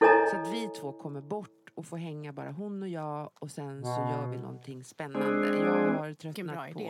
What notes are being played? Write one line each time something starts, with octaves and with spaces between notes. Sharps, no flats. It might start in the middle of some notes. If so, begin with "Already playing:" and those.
E4 A4 C#5 D#5 G#5 A#5
B2
G#3 C4 D4 G#4